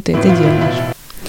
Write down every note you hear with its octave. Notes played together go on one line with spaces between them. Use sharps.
A2 E3 E4
F4
E4
B2 E4